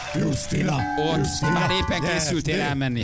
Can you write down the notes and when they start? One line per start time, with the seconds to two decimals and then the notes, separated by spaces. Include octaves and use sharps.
0.08 D5
0.79 D4 F#5 G#5 G6
1.43 C#5 A5 C6 F#6 B6
1.69 A5 C#6 D6 G#6 B6